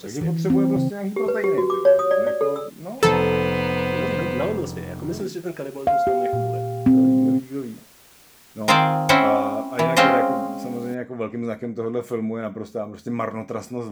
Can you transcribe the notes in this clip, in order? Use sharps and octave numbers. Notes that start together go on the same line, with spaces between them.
E3
C4
C#3
G4
B4
G4
F#4
D6
C#5
D#6
D5
D5
A4
E6
F1 B3 A4 C5 A#5
F5
G4
A#2
C4
D#3 C4 F4 G#4 C5 D5
C4 C#4 E4 C5 F#5
E3
G#3 C4 C#4 F4 C5 D#5